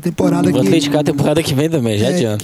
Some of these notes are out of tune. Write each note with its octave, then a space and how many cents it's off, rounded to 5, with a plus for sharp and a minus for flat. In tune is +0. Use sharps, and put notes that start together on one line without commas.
D3 -40